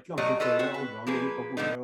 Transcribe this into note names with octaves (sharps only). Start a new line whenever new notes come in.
F#3 G3 A3 C#5 D#5
F4 A4 B4 D#5
C4 F#4
B4
F3 A#3 G#4 B4
D3 F3 G3 B3 C4 D#4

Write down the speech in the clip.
ikke lang tid før albuene ligger ute på bordet